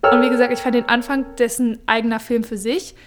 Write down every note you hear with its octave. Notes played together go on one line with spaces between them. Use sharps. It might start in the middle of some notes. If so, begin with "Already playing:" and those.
A4 A#4 C#5 G5 E6 F6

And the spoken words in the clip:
Und wie gesagt, ich fand den Anfang dessen eigener Film für sich.